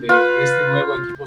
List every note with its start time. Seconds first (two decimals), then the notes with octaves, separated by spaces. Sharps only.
0.09 F4 B4